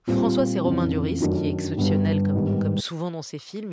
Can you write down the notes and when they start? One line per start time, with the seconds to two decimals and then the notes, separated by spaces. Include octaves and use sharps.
0.07 A#2 G3 C4 F4
0.65 F2 C#3 E3
1.20 F#2 D#3 F#3 A3 D4
1.77 G2 D3 G3 B3
2.33 G#2 D#3 G3 B3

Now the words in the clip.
François, c'est Romain Duris qui est exceptionnel comme, comme souvent dans ses films.